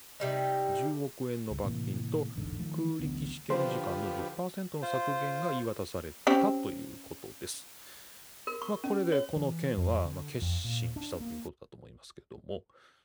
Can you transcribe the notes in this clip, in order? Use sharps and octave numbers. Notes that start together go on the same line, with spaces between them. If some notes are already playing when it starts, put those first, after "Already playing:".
C3 G3 D#4
C#2
A2 C3 E3 A#3
E1 A1 G#2 D3
D#3 F3 A3
D1 A1 D3 B3
D3 F3 F4 G4 B4 C5
F4 C5
C4 C#4 G4
A#4
C#6
C#4
C#5
E3
F2
D3
F2
A#2
D4
A#3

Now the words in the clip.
10億円の罰金と 空力試験時間の10%の削減が言い渡されたということです。まあ、これでこの件は、ま決心したということだと思いますけれども、